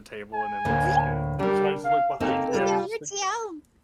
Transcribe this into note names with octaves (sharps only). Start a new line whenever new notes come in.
G#5
D2 A2 A#3
G3 D4 A#4
F5
A#3 C4 D#4 A4
G3 F4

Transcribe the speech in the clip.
table and then looks Oh, at it and tries to look behind Look him. at your just like, tail.